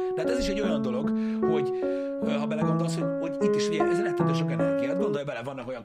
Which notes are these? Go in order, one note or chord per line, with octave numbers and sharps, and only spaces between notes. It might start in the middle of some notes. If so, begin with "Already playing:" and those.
Already playing: F#4
C#4
A3
A3
F#4
C#4
A3
E3
C#4
G#3
F4
E3
C#4
G#3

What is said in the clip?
De hát ez is egy olyan dolog, hogy ha belegondolsz, hogy, hogy itt is ugye ez rettentő sok energiát, gondolj bele, vannak olyan